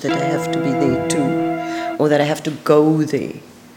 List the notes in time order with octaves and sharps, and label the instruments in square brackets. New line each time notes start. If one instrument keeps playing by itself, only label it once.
[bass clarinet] E3 [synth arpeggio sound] E4 F5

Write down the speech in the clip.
that I have to be there too, or that I have to go there